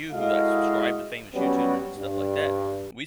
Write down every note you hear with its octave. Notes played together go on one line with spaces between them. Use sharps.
G#3 E4 F#4 A4 D#5 F5
F#3 G3 B3 C#4
G2